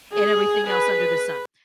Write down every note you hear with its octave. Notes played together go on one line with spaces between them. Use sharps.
G#4
B4